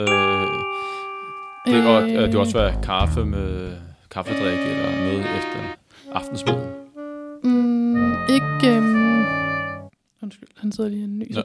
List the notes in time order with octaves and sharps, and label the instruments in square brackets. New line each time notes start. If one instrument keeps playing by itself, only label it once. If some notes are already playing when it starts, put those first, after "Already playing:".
[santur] G4 G#5 [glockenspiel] D6 D7 F7
[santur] A4 F#5 G#5
[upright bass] G2
G#1
A#1 D#2
C#3
[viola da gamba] C#4 D5 D#5
D#4 F4 F#4
[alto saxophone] C#4
[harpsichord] F4 G#4 A#4
[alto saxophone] D4
B4
[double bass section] F1 F2 [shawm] D#5
[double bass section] D3
[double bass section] G2 D#3 C#4 [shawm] D5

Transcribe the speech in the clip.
Øh, det, kan, øh, det kan også være kaffe med kaffedrik, eller noget efter aftensmaden. Mm, ikke... Øh undskyld, han sidder lige og nyser Nå.